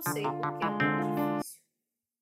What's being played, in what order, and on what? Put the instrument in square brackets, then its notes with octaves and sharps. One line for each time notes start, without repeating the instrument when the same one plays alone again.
[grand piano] D3 [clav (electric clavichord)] F3
[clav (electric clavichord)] C3 [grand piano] F4
[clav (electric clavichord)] D3 [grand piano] D4
[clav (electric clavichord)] E3 [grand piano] G#3
[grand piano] D3 [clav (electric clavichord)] C4
[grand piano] F4
D4